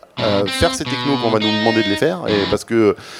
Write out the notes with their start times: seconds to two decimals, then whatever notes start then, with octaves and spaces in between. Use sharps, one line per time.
0.18 G2 B2
0.48 C4
0.86 B2
1.42 D#4
2.28 F#2 E3